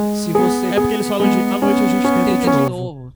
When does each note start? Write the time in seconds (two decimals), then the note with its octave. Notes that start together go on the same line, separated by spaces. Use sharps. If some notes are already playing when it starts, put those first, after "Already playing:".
Already playing: G#3
0.35 B3 G#4
0.77 B3 G#4
1.20 G#3 B3
1.62 B3 C#4
2.04 C#4
2.47 C#4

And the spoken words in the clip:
se você É porque eles falam de à noite a gente tenta, tenta de, novo.